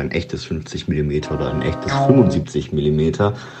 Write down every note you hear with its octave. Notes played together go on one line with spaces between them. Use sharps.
A3 C4 D#4
C#3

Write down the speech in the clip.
ein echtes 50 mm oder ein echtes 75 mm.